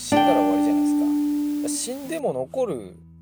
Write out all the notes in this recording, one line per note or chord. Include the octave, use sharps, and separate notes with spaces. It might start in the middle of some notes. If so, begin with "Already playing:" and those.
D4 G5